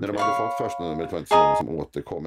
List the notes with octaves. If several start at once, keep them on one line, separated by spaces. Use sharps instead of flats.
C#5 F5 B5
G#4 D#5 A#5 D#6